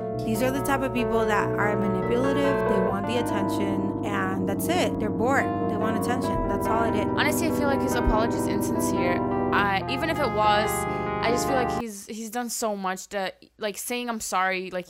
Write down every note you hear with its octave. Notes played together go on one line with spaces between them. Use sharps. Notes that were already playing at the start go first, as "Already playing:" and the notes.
Already playing: A#2 F#3 A3 F5
B1
F#3
F#3
F#3
A3
A3
B1
F#3
F#3
A#2 E5
A3 C#5
A3 C5
A#2 B4
G#1 F4
G#1 D4
D#4
G#1 E4
G#1
C#3
G#1
G#1
F#2
F#2
C#3
G#1
G#1
G#1 F4
F#2
C#3 F#4
G#1
E2 E4
G3
G3 D#4
B2
E2
B2
B2
G3
E2 D#4
E2
E2
E2
B2 E4
G3
F4
E2
G4
B2
F3
F3
G#4
D2
G#4
G#3
F3 G#4
G4
G#3 G#4
D2
G#3
D3 F4
F3 G4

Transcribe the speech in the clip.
these are the type of people that are manipulative. They want the attention, and that's it. They're bored. They want attention. That's all it is. Honestly, I feel like his apology is insincere. I even if it was, I just feel like he's he's done so much that like saying I'm sorry, like